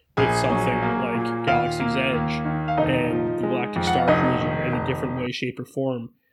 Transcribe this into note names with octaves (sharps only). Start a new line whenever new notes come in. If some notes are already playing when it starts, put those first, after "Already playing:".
A#1 G#4 G#5
F#3
A#3
A#2
D#2 F4 F5
A#3
D#2
D#3
F5
F1 D#4 D#5
F3
G#3
F2
F#5
F5
F1 D#4 D#5
D#3
F1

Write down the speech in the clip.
with something like Galaxy's Edge and the Galactic Star Cruiser in a different way, shape, or form.